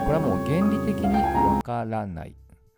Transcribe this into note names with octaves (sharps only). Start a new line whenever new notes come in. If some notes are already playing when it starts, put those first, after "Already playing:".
Already playing: F2 C#3 G3 C4 C#5 G5
F2 C#6
C#3 G3 C4 D#6
C#2
F5
G5
G#5
C#3 G#3 C4 A#5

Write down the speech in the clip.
これはもう原理的にわからない。